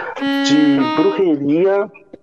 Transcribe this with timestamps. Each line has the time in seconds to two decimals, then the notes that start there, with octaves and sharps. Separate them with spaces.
0.19 C#4
0.80 D#4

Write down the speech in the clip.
de bruxeria